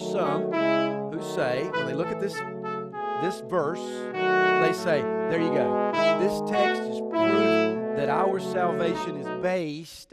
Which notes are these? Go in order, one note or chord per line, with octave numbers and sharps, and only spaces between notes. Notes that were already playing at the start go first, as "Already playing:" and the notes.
Already playing: D#3 F#3 A3
C#4
C#3 G#3 E4
D#3 F#3 A3
A2 E3 A3 B4
A4
C#3 F#3 A3 A4
A4
B2 A3 G#4
B2 G#3
D#3 F#3 A3 F#4
A2 F#3 A3
B2 G#3
D#3 G#3 E4
B2 A3 F#4
A2 F#3 A3 E4
B2 A3
C#3 F#3 A3
B2 F#3 A3 D#4
D#4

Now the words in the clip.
some who say, when they look at this, this verse, they say, there you go. This text is proof that our salvation is based